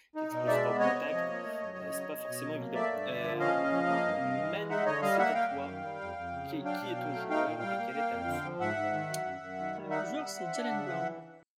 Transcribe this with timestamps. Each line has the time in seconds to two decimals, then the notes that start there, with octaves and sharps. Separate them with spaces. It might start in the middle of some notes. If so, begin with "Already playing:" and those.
0.16 D#4
0.32 B2
0.47 G#3 D5 E5
0.64 B3
0.79 C3 C#5 D#5
0.96 C3
1.12 F3
1.29 A#3
1.45 A3
1.61 F#2
1.77 C#3
1.94 F#3
2.11 B2
2.26 B2
2.43 F#3
2.59 A#3
2.75 A3 D5 E5
2.92 G2
3.07 D3
3.23 F3
3.39 C#4 D#5 F5
3.57 C#3
3.72 F3
3.89 A#3
4.05 G2
4.21 G2
4.37 E3
4.54 G#3
4.70 D#4 E5 F#5
4.86 D3 C#5 D#5
5.02 G3 D#5 F5
5.18 A#3 E5 F#5
5.34 A#3 F5 G5
5.52 F#2
5.68 D#3
5.83 G3
6.00 F2
6.17 F2
6.32 C#3
6.49 F#3
6.65 D4 F5 G5
6.81 B2
6.97 F#3
7.14 A3
7.30 D#4 F5 G5
7.46 A#2
7.62 G3
7.79 A#3
7.94 A#3
8.12 F2
8.27 D3
8.44 F3
8.59 G#2 E5 F#5
8.76 G#2
8.93 D#3
9.09 F#3
9.25 F#2
9.41 F#2
9.58 D#3
9.74 G3
9.90 D#4 E5 F#5
10.06 B2
10.22 G3
10.38 C4
10.55 D4
10.71 C#3
10.88 E3